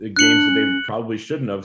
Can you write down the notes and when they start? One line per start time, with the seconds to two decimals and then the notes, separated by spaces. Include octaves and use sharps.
0.16 D4 F#6 C#7 F#7
0.49 C#4